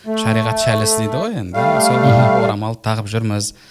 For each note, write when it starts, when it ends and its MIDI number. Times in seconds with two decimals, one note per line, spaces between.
0.07 1.24 57
1.54 2.49 55
1.54 2.49 57
1.54 2.49 77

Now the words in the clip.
шариғат шәлісі дейді ғой енді. Сол бағанағы орамалды тағып жүрміз